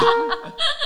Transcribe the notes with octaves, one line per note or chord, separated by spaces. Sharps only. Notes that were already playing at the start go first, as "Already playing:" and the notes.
A#4